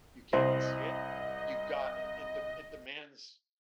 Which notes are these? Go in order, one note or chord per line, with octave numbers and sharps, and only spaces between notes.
C2 C5 D#5